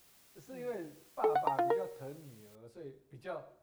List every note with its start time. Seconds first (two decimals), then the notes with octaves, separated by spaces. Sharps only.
1.24 A4
1.35 F#5
1.47 A#5
1.59 F4
1.70 A#4